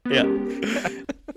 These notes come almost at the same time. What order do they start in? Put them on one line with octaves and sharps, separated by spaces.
B3 C#4 A#4 G#3 G4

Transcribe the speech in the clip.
ja.